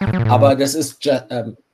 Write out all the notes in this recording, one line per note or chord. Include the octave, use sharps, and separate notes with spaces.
G3
A2
F#3
A#2
A2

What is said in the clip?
Aber das ist just, ähm,